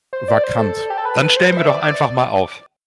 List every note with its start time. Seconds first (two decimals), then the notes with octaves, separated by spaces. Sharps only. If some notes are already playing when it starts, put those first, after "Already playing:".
0.13 C5
0.28 D5
0.44 C5
0.59 A4
0.90 G4
0.98 A4
1.05 B4
1.22 B4
1.37 C5
1.57 E5
1.67 D5
1.83 D5